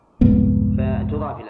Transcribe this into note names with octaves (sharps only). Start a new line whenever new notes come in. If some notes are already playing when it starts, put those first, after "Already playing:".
C2 F2 G#2 B3